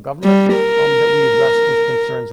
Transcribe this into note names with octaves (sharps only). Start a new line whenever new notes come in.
G3
A#4